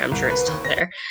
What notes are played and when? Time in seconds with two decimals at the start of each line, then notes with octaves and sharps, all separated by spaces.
0.12 C2
0.30 B4
0.47 D#2
0.65 A#6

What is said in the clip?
I'm sure it's still there.